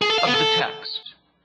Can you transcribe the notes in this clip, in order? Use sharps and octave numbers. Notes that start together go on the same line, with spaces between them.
G#4
A4
F5
B3
A4